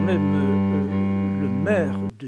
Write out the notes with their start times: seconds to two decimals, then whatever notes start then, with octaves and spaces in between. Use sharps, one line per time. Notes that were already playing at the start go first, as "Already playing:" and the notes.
Already playing: G2
0.88 G2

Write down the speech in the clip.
même euh, euh, le maire de